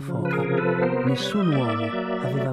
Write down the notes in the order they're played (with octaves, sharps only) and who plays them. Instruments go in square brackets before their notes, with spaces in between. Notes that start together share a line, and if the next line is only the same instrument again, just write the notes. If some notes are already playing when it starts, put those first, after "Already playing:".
Already playing: [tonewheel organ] C#3
F3
B4
G#4 A#4
C3
A4 B4
B3 A#4 C5
B4 C#5
G3
E5
D#5
A#3 D5 E5
F#3
A3